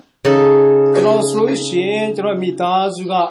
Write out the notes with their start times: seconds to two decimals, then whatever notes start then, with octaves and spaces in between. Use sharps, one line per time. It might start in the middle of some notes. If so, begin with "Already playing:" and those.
0.25 C#3 D#4 A4